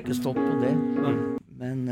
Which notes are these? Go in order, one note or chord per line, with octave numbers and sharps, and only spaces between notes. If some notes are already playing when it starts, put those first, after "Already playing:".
B2
A#3 C#4 G#4
B2
A#3 C#4 G#4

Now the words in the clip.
ikke stått på det. Nei. Men